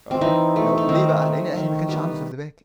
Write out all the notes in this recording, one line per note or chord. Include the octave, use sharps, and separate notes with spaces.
C4
E3 D#4
A3
D#4
D#3 C4
A3
D#3
G3 B3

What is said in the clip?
آه. لو ليه بقى؟ لأن الأهلي ما كانش عنده third back.